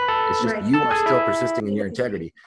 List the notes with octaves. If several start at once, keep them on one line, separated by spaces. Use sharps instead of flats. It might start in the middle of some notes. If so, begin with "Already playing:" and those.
Already playing: B4 B5
A4 A5
A4 A5
G#4 G#5
E4 E5